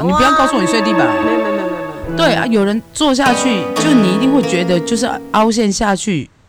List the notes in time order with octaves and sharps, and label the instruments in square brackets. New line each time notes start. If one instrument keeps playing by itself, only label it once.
[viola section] D#4 E4 C#5 A5
E3 B4
[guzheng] G3 B3 C#4 D#5
E3 A3 C#4 D#4 F#4
A#3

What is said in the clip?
啊你不要告诉我你睡地板哦。没有没有没有没有没有没有，对啊，有人坐下去，就你一定会觉得就是凹陷下去